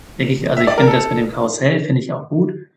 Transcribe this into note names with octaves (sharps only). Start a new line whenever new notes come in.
E5
D5
A#4
A4